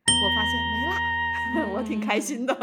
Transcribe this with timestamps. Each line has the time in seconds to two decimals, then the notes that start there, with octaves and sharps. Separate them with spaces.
0.08 E2 A#5 A#6 G7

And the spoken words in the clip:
我发现没啦，我挺开心的。